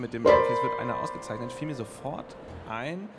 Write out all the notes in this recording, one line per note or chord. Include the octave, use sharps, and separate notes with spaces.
A#4 C5 D5 B5